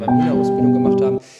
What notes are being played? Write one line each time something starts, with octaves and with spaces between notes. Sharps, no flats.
B2 G5
G3
B2
G3